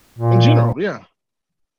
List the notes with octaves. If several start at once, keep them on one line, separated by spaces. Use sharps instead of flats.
A#2